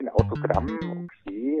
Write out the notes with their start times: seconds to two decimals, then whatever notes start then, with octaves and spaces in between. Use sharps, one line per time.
0.18 G2
0.35 D3
0.54 D#2
0.68 A3
0.81 F3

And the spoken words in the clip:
ein Autogramm? Okay.